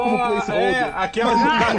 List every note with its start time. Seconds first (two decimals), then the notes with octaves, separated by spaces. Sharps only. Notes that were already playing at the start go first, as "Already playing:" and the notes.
Already playing: G5
0.37 G5
1.19 A#5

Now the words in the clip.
como Só, placeholder. é, aquelas da-